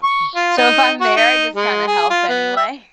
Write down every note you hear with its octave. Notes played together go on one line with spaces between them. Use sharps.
C#6
F4
D#4
F#4
D#4
G#3
G#4
F4
B3
E5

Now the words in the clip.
wow. So if I'm there, I just kind of help anyway.